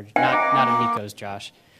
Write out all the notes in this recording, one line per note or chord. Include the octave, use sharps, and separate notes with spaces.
G4 B4 D#5 G5 G#5
A#5 D6
A#3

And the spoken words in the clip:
not, not Aniko's Josh,